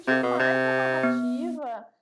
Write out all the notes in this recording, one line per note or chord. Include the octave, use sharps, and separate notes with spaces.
C3 C4
B2
C3
B3